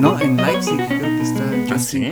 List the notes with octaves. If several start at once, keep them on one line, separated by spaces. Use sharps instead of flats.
B2 G#4
B2 C#5
F#3 D#5
B4
B3 C#5
G#4
B2
F#4
B2 C#4
B2 D#4
B2
G#3
B3
B2